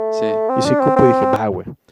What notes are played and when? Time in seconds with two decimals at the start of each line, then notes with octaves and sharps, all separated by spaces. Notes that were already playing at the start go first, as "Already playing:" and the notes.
Already playing: A3
0.49 C4
0.66 D4
0.80 C4
0.96 C4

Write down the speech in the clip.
Sí. Y sí cupo y dije, va, güey.